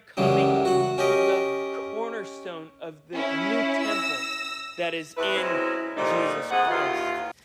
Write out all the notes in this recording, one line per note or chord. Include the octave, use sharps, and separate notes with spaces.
C#2 F#2 C#3 E3 F#3 G3
F#4 F#5
C#4 G4 A#4 D#5
C#4 E4
E6 A#6
E2 E3 E4 B4
F#3 G#3 C4 C#4 E4
A#2 D#3 F3 G3 A3 D#4
F2 A2 C4 G#4 F#5
D#2 A2 E3 F4